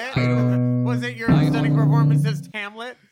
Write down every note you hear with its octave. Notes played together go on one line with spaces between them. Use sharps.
B2
D3 D#3 F3 C4